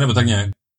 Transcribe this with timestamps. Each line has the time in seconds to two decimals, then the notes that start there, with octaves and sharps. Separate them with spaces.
0.11 G2